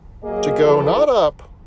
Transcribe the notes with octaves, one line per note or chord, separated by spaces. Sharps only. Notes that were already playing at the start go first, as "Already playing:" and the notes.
F#3 A#3 G#4 D#5
G2 E3 F3 A4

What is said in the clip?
to go not up,